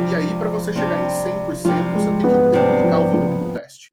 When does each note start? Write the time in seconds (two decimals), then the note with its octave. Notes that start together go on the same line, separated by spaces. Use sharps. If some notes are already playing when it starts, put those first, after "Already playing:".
Already playing: C3 F3 G3 D4 F4
0.76 C3 G3 D4 F4
1.65 C3 F3 G3 D4 F4
1.94 G#3
2.24 B3
2.53 C3 G3 C4 D4 F4
2.84 F3
3.13 F3